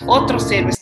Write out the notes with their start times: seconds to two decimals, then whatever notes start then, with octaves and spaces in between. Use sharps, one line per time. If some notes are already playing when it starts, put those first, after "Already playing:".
Already playing: C#2 A#2 C#3
0.12 A2
0.30 A#2
0.53 A#2
0.57 B2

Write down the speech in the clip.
otros héroes